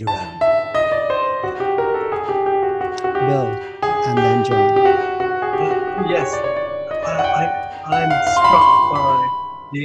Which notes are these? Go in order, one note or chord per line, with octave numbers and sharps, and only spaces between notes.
A5
E5
D#5
D5
C5
F#4
G4
A#4
A4
G#4
G4
G4
F#4
F#4
F#4
G4
G#4
G4
G4
G4
F#4
F#4
G#4
G4
F#4
G4
G#4
G4
C#5
D5
C#5
D5
D#5
D5
C#5
F#5
G5
F#5
F5
F5
C6
B5
C#6
C6
B5